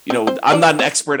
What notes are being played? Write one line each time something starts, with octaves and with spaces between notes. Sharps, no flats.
C4 C5
C4 C5
D4 D5
C4 C5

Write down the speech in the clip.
you know, I'm not an expert